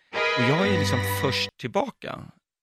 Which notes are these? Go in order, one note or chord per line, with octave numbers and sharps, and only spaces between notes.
G#4 A#4 B4 D#5 B5
G2 B3 B5 A#6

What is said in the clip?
Och jag är liksom först tillbaka.